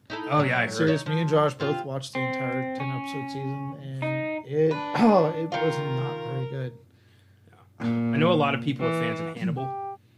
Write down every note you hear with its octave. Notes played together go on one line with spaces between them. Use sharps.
D#4 E4 A4
A#2 F#3
D#4 C#5 E5
F3
C4 F4 G4
C4
C#4
D#4
D4 B4
D#3 F4 A#4
A#2
E3
G4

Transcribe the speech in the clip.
oh yeah, I heard. Serious. Me and Josh both watched the entire ten episode season, and it oh, it was not very good. I know a lot of people are fans of Hannibal,